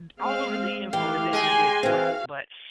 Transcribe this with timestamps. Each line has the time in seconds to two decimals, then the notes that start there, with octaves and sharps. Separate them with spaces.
0.21 G#3 C4 F5
0.93 E3 A3 G4 F5
1.33 G#3 G5 G#5 C6
1.83 E3 C4 F#4 F5